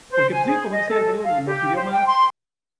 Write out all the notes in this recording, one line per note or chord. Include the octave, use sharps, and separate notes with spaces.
C5
G#5
G#4
D#5
A4
F5
G4
C5
G5
C6